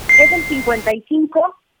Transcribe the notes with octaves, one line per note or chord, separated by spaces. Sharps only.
C7